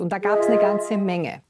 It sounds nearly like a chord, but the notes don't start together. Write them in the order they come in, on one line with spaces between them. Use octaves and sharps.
G#4 D#5 E5 F4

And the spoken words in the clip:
Und da gab es eine ganze Menge.